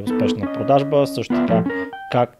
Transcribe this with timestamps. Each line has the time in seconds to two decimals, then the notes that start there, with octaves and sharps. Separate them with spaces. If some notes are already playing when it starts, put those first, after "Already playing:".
0.07 B3 D#4 A4
0.43 C#4 D#5
1.30 B3 F4 D5 E5
1.49 A2 F3 G3 A4
1.66 C#4 A#4
1.93 G5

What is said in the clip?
успешна продажба, също така как